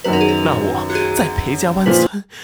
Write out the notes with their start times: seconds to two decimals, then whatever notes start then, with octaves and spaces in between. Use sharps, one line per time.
0.04 F#2 D#3 F#3 B3 B4
0.13 A#4
0.21 G#4
0.29 A#4
0.90 F#4
0.95 G#4
1.86 A#2 F3 B4